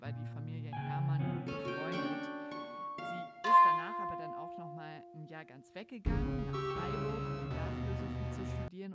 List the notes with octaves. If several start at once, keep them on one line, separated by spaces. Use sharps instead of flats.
A#2
C#3 G5 G#5
C3 F3 B3 C#4
C#4 A4
F#4 G5
D4 G5 C#6
C#6
F5
F4 C6
C#3 C#4
G4 C#6 E6
C2 C#3 E6
D#2 B2